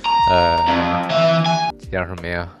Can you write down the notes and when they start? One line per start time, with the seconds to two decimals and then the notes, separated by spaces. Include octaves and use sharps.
0.06 A#5
0.68 F2
1.10 E3 E5
1.46 G#5